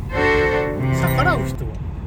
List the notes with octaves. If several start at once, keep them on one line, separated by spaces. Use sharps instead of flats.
D4 F#4 A4 C5
C3 E3